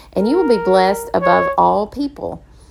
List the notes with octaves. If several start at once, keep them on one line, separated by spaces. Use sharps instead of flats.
A#4
C#5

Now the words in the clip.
And you will be blessed above all people.